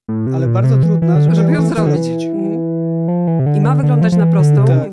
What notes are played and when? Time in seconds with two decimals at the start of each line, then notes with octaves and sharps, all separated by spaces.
0.08 A2
0.27 C3
0.46 A#2
0.64 C3
0.83 E3
1.02 E3
1.15 D3
1.29 E3
1.58 E3
1.77 E3
1.86 D3
1.96 E3
3.08 F3
3.27 E3
3.39 C3
3.46 D3
3.83 D3
4.02 F3
4.12 F3
4.21 E3
4.40 D3
4.58 C3